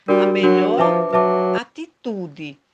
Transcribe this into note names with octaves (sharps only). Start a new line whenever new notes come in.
G3 D4 F#4 A#4
F#3 D4 F#4 A#4
F3 B4 E5 A5 D6
F#3 B4 E5 A5 D6